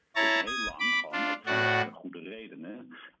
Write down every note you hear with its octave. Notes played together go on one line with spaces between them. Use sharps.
E4 C#5 A5 A#5
D#6 G#6
B5 D6
D4 F4
A2 F#4 D5 F#5